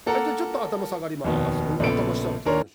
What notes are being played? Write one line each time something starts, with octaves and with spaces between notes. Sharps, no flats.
A#3 A4 A#4 F#5 A#5
F1 D#2 B2
A#1 A#2 C#3 B3 A4 D7
D#2 D4 A#4 C#5 C6